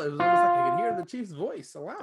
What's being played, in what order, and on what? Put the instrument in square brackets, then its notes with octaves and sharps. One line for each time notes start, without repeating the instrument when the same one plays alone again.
[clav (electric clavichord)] F4